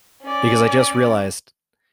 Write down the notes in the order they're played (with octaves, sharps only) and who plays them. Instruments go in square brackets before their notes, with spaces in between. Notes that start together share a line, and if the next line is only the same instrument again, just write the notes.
[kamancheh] C#4 D5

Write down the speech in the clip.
Because I just realized